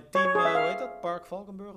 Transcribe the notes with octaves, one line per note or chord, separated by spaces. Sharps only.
C#5
C#5
G#4
E5
F5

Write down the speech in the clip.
team, hoe heet dat? Park Valkenburg